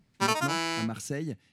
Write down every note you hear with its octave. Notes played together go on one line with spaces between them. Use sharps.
G3
A3
D#4
F4
E3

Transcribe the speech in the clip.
maintenant à Marseille.